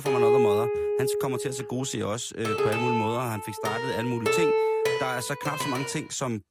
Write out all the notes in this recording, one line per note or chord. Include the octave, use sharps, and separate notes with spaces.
G#4
A4
G#4
A4
A#4
A4
B4
C5
B4
A#4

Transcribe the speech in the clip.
from another mother, han kommer til at se gode se os øh, på alle mulige måder, og han fik startet alle mulige ting. Der er så knap så mange ting, som